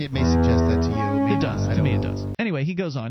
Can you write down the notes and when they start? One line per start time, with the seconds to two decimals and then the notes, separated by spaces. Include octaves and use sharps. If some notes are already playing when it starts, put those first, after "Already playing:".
0.14 E2
0.95 C#4
1.51 G1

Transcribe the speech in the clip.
It may suggest that to you. It may it not. Does. I to me, know. it does. Anyway, he goes on.